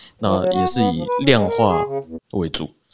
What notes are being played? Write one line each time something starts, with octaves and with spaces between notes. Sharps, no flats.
F3
F#3
F#4
B3
F3
B4
C#4
G#3
A#4
G#4
C#3
E2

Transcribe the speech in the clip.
那也是以量化为主，